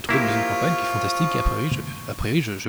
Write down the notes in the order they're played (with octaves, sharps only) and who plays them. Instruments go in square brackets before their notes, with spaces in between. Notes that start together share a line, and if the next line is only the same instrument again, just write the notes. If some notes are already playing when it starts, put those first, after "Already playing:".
[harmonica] F3 F4 C#6 [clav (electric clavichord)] A#3 E4 G4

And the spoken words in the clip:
trouvé une maison de campagne qui est fantastique et a priori, je, je,